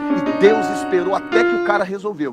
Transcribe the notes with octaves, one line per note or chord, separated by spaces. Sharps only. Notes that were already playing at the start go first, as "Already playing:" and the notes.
Already playing: D4
C#4
D#4
F#4
F4